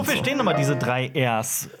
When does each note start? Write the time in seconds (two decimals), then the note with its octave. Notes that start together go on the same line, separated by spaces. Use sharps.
0.09 F3
0.23 C4
0.39 D#2
0.49 F5
0.54 F3 D#5
0.69 F3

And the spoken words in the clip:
Wofür stehen nochmal diese drei Rs?